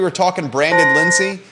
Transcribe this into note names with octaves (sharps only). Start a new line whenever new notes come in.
C5 A5 A#6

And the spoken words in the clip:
were talking Brandon Lindsay?